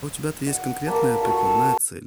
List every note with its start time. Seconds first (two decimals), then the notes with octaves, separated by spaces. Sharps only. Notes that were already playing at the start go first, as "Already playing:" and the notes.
0.47 F#5
0.87 A#3 B4 A5
1.21 F#4 A4 F5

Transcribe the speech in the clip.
У тебя-то есть конкретная прикладная цель.